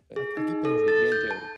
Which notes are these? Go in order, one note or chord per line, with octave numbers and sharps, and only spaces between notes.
G#4
D#4
A4
A6
G6
A5